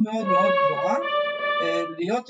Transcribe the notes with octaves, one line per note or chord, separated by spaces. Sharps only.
C#5
D5
D5